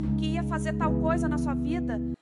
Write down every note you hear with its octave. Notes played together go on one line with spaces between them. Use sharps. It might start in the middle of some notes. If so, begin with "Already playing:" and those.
Already playing: C#2 C#3 G#3 D#4
C#2 C#3 E3 B3 E4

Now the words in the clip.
que ia fazer tal coisa na sua vida.